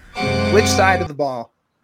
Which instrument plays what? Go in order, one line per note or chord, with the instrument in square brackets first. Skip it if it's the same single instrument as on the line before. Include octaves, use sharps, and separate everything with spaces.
[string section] F#2 C3 G#3 C5 F#5 D6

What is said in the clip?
Which side of the ball